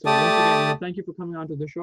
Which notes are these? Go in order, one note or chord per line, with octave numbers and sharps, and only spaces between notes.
A3 G4 D5 A5 D#6